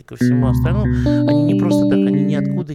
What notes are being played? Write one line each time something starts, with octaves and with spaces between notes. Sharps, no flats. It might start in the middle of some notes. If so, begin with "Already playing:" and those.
B2
C#2
C#2
B2
D4
D4
G3
D4
G3
C#3
C#3